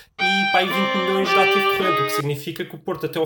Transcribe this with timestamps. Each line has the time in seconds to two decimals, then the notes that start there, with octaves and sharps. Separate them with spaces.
0.19 G5
0.65 C4 D5
1.25 G4 D5
1.83 D#4 G#4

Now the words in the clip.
e pá, 20 milhões de ativo corrente, o que significa que o Porto até ao